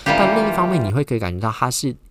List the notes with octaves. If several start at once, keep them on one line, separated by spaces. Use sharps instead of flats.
E3 G3 A#3 F4 G4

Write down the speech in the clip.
但另一方面，你会可以感觉到它是。